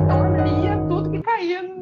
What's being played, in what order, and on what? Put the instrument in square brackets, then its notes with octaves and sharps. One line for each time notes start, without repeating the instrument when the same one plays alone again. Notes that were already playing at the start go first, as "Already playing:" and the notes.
Already playing: [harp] G#1 F#2 D#3 F#3 G#5
D#5 F#5
D#5 F#5
F#5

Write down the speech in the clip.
Então, eu lia tudo que caía